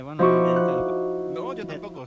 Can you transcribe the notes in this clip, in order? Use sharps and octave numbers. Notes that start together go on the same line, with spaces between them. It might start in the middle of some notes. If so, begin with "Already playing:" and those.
F3 D#4 E4 F#4 C#6 D6
F#6